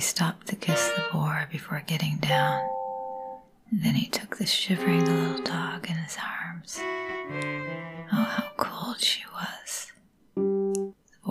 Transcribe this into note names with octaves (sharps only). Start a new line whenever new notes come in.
F4 A#4 D5
A#4
C5 G5 A5
C4 G4 G#4
E4 F#4
D3 C5
E3
D5
G3